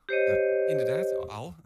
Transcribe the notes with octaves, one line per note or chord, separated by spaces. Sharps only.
G4 C5 C#5 D#5